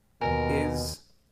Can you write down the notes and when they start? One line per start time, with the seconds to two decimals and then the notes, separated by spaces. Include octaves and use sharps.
0.21 D#2 B2 A#4 G#5